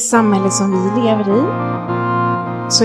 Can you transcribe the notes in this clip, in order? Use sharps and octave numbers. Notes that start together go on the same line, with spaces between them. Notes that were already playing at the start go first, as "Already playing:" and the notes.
A#2 G#3 C4 D5
A#2 G#3 C4 A#4
G#4
G#4
G4
A#2 F3 C4 D#4
D#4
D4
D#4
A#2 F3 C4 F4
A#2 F3 C4 D#4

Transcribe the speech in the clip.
samhälle som vi lever i så